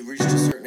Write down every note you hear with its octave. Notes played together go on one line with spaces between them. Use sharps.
D3 F#3 B3 F#4